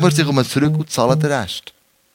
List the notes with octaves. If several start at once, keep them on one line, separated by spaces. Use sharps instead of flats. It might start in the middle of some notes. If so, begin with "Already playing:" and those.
Already playing: D3
D#3
D#3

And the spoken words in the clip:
wir sich um zurück und zahlen den Rest.